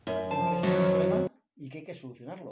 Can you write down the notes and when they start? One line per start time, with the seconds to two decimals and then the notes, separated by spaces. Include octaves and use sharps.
0.07 F#2
0.31 F3 C5 A5
0.63 F#2 D#3 F#3 C#5